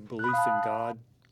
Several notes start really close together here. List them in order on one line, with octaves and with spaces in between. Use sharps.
F#6 B5 D#6 F5 A5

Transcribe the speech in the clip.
belief in God